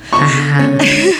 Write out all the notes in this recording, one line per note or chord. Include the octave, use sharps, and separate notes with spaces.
D3 B3 A#5 C#6 E7
G#3 B3 C#4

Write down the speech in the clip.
啊，